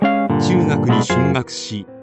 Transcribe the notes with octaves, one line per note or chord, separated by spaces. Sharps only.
G#3 C#4 F5
G2 A#2 D3
B1 B2 G#3 A3 D4 B5
F#2 F4 G#4 C5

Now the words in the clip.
中学に進学し